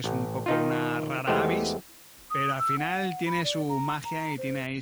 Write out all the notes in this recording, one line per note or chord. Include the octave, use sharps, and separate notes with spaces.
A1
D#3 D#4 F4
E2 G#3 A3 B3 G4 C5
D#6
E6
F#5
B5
D5
A#5
A#5
C5